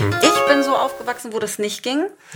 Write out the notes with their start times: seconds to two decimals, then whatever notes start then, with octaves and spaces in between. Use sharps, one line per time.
0.12 F4
0.23 G#4
0.35 C#5
0.47 G5